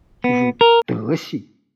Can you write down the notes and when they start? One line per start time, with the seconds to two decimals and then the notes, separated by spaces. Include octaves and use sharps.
0.24 B3
0.61 A#4